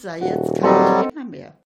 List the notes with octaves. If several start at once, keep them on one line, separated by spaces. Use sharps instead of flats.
D#1 F#4
F#3 G3 C4 A4 D#5